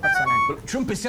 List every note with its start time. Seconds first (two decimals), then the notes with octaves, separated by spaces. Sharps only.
0.03 G5
0.15 F#5
0.26 C#6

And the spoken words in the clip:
personal. Pero yo empecé